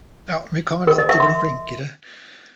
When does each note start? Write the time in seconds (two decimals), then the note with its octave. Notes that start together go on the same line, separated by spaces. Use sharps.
0.87 A#4
0.98 D#5
1.09 E5
1.20 C6